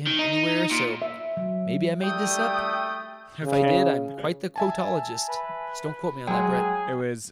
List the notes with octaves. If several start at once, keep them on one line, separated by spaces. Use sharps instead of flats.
D#3
D#4
A#2
E5
F#3
G3 A3 G5 D#6
C#3
E5 G#5 A5
B4
F#3 G#3 G#4 G5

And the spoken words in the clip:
him anywhere. So maybe I made this up. If I did, I'm quite the quotologist. Just don't quote me on that, Brett. It was